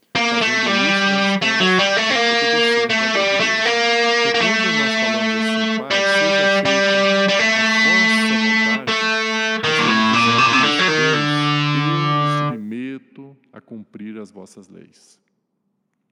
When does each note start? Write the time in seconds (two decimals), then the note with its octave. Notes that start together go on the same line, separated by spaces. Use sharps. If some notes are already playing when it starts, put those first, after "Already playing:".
0.16 A#3
0.42 A3
0.67 G3
1.42 A3
1.60 F#3
1.79 G3
1.97 A3
2.10 C4
2.16 A#3
2.90 A3
3.16 G3
3.40 A3
3.66 A#3
4.35 A#3
4.41 A3
5.91 G3
6.65 G3
7.28 G3
7.39 A3
8.88 A3
9.64 D#3
9.79 A#2
9.88 A2
10.13 A#2
10.38 C3
10.46 A#2
10.53 C3
10.64 D3
10.79 F#3
10.88 D#3
11.13 D3